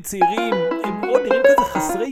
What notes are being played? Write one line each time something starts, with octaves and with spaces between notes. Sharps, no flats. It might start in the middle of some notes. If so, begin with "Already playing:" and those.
G#5
F4
B4
E4
G#3
F#4
B4
C5
C#5
B5
D#3
F4